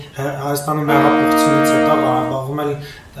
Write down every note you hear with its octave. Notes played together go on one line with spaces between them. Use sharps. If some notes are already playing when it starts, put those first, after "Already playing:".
A#3 D#4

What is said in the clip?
Հայաստանում հեղափոխությունից հետո Ղարաբաղում էլ